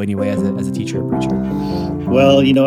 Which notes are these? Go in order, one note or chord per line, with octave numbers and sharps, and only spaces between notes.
C4
G3
C3
E3
C3
C2
G3
D3
F2
D3
G2
G3